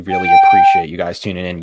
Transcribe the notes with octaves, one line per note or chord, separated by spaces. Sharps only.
G5